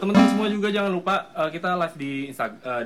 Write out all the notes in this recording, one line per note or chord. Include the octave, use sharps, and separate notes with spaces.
G3 A#3 C4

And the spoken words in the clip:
teman-teman semua juga jangan lupa eh, kita live di eh,